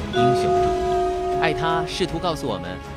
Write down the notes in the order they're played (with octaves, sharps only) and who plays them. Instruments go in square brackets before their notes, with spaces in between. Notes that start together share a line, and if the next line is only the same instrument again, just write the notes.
[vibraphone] F#4 F5 D#6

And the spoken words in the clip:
英雄主义，爱他试图告诉我们，